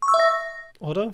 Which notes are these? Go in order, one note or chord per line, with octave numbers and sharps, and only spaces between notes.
C#6
E6
E5
A#6